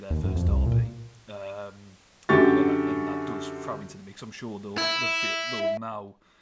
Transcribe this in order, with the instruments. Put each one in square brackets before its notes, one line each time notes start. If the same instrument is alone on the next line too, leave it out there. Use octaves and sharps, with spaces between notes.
[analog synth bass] D#2
F#2
F2
C2
A#2
[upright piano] F#2 D3 F#4 G4 C#6 A6
[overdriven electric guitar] E4